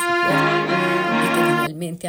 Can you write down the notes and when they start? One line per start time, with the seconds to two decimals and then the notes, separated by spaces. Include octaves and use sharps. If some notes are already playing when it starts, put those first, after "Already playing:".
Already playing: F4
0.27 D#3 G#3 C#4
0.67 D#3 F#3 C#4 F4
1.08 D#3 A#3 C#4